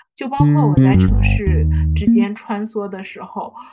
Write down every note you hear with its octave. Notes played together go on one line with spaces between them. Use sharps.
D3
C3
F#2
G1
D#2
A#3